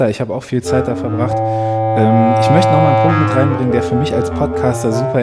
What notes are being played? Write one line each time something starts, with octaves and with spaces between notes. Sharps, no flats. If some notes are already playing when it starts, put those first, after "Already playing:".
F2
F#2
G#2
A2
G#2
G#2
G2
F2
F2
F2
E2
E2
F2
A#2
C3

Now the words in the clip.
da. Ich habe auch viel Zeit da verbracht. Ähm, ich möchte noch mal einen Punkt mit reinbringen, der für mich als Podcaster super